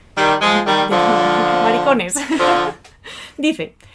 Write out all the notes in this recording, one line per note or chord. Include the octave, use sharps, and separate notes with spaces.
D#3 G3
F3 G#3
D#3 G3
D3 F3
D3 F3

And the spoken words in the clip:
de nuevo, maricones, dice,